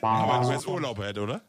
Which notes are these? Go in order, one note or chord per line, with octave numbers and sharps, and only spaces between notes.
A2
B2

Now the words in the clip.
Ne? Aber Also du hast Urlaub, hätt, oder?